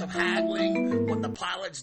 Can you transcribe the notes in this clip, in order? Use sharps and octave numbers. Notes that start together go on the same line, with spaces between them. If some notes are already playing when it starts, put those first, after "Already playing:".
Already playing: F#3
F4 F5
A3
E4 E5
G3 E4 E5
B3 B4
G#2 A#3 A#4
A3 A4